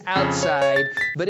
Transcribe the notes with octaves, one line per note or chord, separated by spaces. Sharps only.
F2 C#3
C#5
C#5
A6
A6 B6